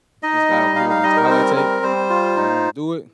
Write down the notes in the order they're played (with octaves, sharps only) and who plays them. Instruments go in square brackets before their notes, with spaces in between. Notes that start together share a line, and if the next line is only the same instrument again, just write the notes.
[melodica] D#4 D#5
G3
D#4 F5
F5
G3 D#5
A#4
C5
C4 A#4
G3 A#4
G3 C5
F4
D#4